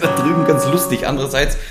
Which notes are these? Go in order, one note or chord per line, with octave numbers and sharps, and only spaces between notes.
C#3 F#3 F#4 G4 C#5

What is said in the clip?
da drüben ganz lustig. Andererseits